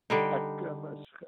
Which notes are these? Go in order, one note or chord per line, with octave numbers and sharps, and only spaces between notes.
D3 G3 D#4